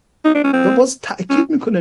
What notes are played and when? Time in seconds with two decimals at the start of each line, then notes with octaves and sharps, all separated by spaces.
0.25 D#4
0.35 D4
0.44 C#4
0.53 C4
1.30 C#4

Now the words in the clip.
و باز تاکید می‌کنه